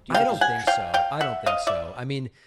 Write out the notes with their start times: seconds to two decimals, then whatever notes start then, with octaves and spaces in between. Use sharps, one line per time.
0.14 F5 G5
0.41 F#5 G#5
0.67 F5 G5
0.94 F5 G5
1.21 E5 F#5
1.46 D#5 F5
1.67 D5 E5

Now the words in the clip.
Do I don't think so. I don't think so. I mean,